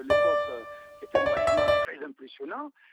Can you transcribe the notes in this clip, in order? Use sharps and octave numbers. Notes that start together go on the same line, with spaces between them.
D5
C#5
D5
E5
E5
D5
D5